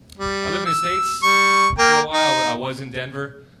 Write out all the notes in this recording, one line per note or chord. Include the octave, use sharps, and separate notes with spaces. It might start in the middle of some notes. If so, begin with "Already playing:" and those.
G3
E6
G3 C#6
A#3 A#4 G5
D#4